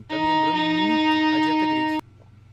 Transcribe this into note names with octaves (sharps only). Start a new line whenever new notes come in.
D#4
D#4